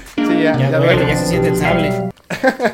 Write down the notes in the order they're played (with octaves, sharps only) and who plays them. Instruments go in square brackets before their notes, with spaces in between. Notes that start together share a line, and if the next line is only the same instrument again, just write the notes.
[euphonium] G#3 [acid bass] A#3 [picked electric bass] D4
[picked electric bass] C3 [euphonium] C4
[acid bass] B1 [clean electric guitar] F3 D4
[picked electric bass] B2 [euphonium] G4
[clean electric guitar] F#3 E5 F5 [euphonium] G3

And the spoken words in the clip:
sí, ya, ya, duele, Ya se siente el sable.